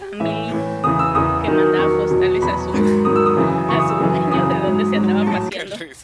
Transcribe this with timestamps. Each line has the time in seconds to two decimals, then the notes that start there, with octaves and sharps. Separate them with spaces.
0.20 A2 E3 E5
0.51 A2 E3
0.83 E2 C#3 E3 D#6
0.99 E6
1.15 E2 C#3 E3 D#6
1.47 E2 D#3 F#3
1.78 E2 D#3 F#3 C#6
2.10 E2 B2 F#3
2.42 E2 B2 F#3 B5
2.73 G#2 D#3 F#3
3.05 G#2 D#3 F#3 D#6
3.16 E6
3.26 D#6
3.37 F#2 C#3 E3
3.68 F#2 C#3 E3 C#6
3.79 D#6
3.89 E6
4.00 F#2 C#3 E3
4.31 F#2 C#3 E3 D#6
4.63 G#2 F#3
4.95 G#2 F#3
5.27 A2 F#3 A5